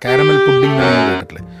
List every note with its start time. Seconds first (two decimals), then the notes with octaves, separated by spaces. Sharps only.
0.06 G4
0.63 A3
0.79 F#2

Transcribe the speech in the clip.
കാരമൽ പുഡിംഗ് എന്നാണ് ഞാൻ കേട്ടിട്ടുള്ളത്.